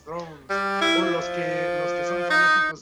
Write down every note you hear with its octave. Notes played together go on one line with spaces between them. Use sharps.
G3
E4
F3
D#4